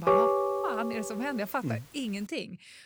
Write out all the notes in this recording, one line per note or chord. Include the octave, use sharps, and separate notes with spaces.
G4 B4 C#5 G#5 C#6 D6